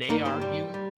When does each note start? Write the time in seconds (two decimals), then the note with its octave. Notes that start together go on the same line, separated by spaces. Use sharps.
0.09 G2 A#3 D#4
0.25 G4 C5
0.41 G3
0.74 G3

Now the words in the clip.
they argue